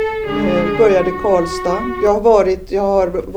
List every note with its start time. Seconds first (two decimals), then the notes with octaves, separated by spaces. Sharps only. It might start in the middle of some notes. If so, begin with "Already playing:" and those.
Already playing: A4
0.25 D3 G#3 D4 G#4
1.02 F#4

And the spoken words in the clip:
Eh, började i Karlstad. Jag har, varit, jag har